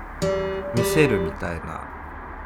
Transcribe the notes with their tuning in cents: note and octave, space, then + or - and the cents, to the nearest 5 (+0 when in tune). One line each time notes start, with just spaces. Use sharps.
G3 -30
G3 +5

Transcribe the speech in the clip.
見せるみたいな